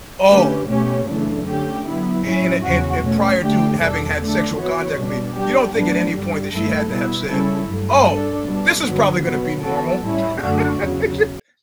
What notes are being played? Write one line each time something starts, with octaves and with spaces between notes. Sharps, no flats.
D3 A3 C#4 G4 B4
B2 A3 C#4 G4 C#5
F#2 C#3 E3 A3 D4
D3 A3 C#4 G4
F#3 B3 E4
A2 F#3 C#4 E4
E2 C#3 F#3 C#4 F#4
B2 A3 C#4
D3 A3 D4 G4
E2 B2 G3 D4 A4
D3 A3 D4 A4
E3 B3 F#4 C#5
B2 G3 D4
G3 D4 G4
A2 F#3 B3 D4
G2 D3 G3
G2 F#3 A3 E4 A4
B2 G3 B3 E4
C#3 G3 C#4 E4 A4
G2 F#3 A3
G3 D4 A4
B2 G3 D4
G2 D3 F#3 B3
B2 F#3 B3
E3 B3 F#4 A4
A2 G3 C#4 E4
F#2 D3 A3 D4 F#4
E2 C#3 F#3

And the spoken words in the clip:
oh, in, in, in, prior to having had sexual contact with me, you don't think at any point that she had to have said, "Oh, this is probably going to be normal."